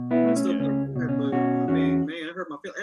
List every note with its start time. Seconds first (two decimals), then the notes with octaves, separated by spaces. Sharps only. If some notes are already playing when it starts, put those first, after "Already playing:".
Already playing: B2
0.11 B3 E4
0.24 A3
0.36 C#4
0.60 C#2 C#4
0.96 B2
1.08 C#4
1.32 B2 C#4 F#4
1.68 E2 C#4 F#4